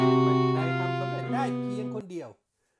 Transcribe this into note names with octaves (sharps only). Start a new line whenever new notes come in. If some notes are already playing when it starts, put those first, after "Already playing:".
Already playing: C3 F#4
F4
B3